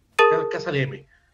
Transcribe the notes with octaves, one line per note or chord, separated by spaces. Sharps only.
G#4 A#4 A5 D#6 A6 D#7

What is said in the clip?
Casa de M.